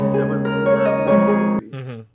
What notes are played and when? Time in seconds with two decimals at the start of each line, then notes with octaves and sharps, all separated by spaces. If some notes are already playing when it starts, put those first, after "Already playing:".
Already playing: D#2 C#3 G#3 D#4
0.14 G#4
0.45 A#4
0.66 C#5
0.77 C#5
0.85 D#5
1.07 F2 D#3 G#3 C#5
1.27 G#4